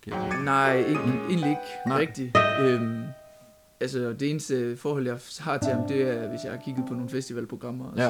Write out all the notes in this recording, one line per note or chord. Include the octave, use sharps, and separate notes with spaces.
G#2 F#3 G5
D6 G#6 A6 C#7 D#7
F#4 G4 A4 C5 D#5
A#2 G#3 C#4 D#6 D#7
B4 F#5 G5
A#6
D#5 E5 G5
G#2 C4 D4 E5
C4